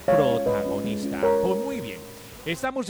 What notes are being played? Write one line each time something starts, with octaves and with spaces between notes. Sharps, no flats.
G#3 C#5 F5
C#4 F4
G#3 B4 D#5
C#4 F4
G#3
C#4 F4
G#3 A#4 C#5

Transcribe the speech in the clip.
protagonista. Pues muy bien, estamos